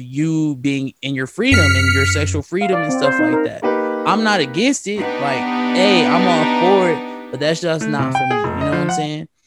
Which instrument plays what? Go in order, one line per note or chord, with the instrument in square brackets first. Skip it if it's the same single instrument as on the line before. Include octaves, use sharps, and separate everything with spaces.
[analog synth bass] F#2 [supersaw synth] F6 B6 C#7
[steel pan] F5
D5
C4
C5
D#4
A#4
[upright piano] A#3 D#4 G4 B4
[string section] B3 D4 D#4 G4
[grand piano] A3
C3
G5
G#4
F1
D#5
F3
F#5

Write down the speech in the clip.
you being in your freedom and your sexual freedom and stuff like that i'm not against it like hey i'm all for it but that's just not for me you know what i'm saying